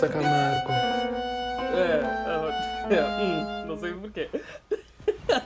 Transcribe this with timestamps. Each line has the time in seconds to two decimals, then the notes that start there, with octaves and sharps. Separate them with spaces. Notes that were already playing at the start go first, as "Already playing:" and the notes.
Already playing: B3 C4
0.23 F#5
0.68 C4 F#5
0.75 B3
0.83 A#3
0.91 B3
1.13 F#5
1.58 C4
1.74 B3
1.87 A#3
2.03 A3 G5
2.47 F#5
2.84 A3
2.92 G#3 F5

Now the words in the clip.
desse- Camargo. É, ah, é, hum, não sei porquê.